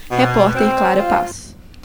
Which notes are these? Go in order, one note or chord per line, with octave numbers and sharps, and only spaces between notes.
B2
C4
F4